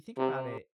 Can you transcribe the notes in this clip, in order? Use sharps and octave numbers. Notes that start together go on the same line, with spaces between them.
C3